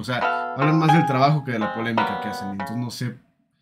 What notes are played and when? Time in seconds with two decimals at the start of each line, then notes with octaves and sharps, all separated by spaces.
0.21 B2 B3 A4 F5
0.61 C4 F4 A4
0.88 G#4 G5 G#5
1.61 G#3 C4
1.97 F#3 G3 A#3 B3
2.60 C#3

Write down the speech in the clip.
O sea, hablan más del trabajo que de la polémica que hacen. Entonces no sé